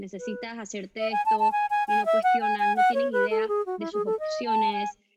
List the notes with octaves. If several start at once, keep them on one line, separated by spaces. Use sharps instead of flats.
B4
E5
G#5
A5
A5
G#5
G#5
G#5
E5
F#5
G#5
G#5
F#5
C#5
B4
A4
G#4
F#4
E4
G#4
A4
D#5
A5
G#5